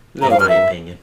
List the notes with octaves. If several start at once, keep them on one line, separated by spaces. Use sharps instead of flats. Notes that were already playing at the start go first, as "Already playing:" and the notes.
A#5
F5
F6
E5